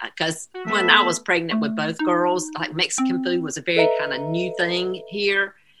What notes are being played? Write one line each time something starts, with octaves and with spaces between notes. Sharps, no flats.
F#4
A3 B3 A4 E5
A3
D#4
C4
A4 B4 D#5 E5 A#5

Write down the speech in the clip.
Because when I was pregnant with both girls, like Mexican food was a very kind of new thing here,